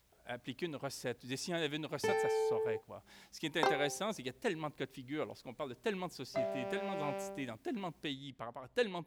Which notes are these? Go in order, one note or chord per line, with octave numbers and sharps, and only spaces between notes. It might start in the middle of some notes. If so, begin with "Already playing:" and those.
A4 G5
G4 C5
G3 E5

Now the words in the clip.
appliquer une recette. Si on avait une recette, ça se saurait. Quoi. Ce qui est intéressant, c'est qu'il y a tellement de cas de figure, lorsqu'on parle de tellement de sociétés, tellement d'entités, dans tellement de pays, par rapport à tellement de